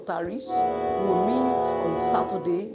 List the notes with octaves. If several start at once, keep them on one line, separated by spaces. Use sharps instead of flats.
E2 A#2 B3 E4 F#4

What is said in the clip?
tarries, we will meet on Saturday